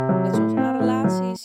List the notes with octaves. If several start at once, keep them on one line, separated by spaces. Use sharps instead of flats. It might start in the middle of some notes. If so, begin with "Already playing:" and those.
Already playing: C3
F#3
A2
C4
A2
F#3